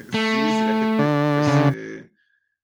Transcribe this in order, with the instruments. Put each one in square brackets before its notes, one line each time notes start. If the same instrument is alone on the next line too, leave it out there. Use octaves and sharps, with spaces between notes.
[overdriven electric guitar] A3
[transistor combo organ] D3
[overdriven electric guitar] C#3